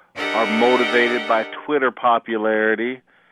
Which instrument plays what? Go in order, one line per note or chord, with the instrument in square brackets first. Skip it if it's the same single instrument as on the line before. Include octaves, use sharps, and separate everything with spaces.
[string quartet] D4 G4 A4 A#4 D#5 F#5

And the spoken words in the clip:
are motivated by Twitter popularity